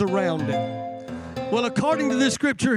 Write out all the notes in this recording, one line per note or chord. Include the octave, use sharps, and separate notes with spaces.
C4
A2
F5
E2
C4
A3
E5